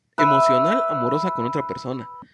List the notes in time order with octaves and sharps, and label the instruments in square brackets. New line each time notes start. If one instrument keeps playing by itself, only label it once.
[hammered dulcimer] B4 E5